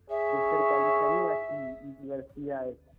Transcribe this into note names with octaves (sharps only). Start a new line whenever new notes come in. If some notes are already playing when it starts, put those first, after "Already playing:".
G#4 C#5 E5